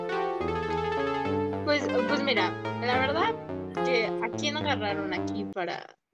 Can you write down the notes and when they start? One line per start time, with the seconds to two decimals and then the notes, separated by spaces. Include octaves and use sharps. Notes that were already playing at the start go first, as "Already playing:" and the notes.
Already playing: F3 A4
0.09 F#4
0.12 F3 G4
0.41 E2 G#4
0.48 A4
0.55 G#4
0.63 A4
0.68 E2 G#4
0.77 A4
0.84 G#4
0.92 A4
0.97 C#3 G#4
1.07 A4
1.14 G#4
1.25 G2 A4
1.52 G2
1.81 G2
1.89 C5
1.99 B4
2.09 A2 A#4
2.37 A2 G#4
2.65 A2 A#4
2.92 F#2 A4
3.20 D#3
3.49 F#2
3.77 F3 G#4
4.04 F3
4.33 A2
4.60 G2
4.89 D#3
5.17 G2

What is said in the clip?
Pues, pues mira, la verdad que a quién agarraron aquí para